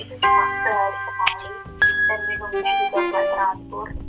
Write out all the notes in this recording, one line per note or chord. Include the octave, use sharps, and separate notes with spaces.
G4 C6
G#6
G4
G5
F4
D5